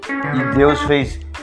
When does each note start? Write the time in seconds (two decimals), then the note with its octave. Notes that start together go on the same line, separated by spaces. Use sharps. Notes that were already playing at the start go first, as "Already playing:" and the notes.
0.09 C#4
0.24 D3
0.39 C#4
0.68 D4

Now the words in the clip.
e Deus fez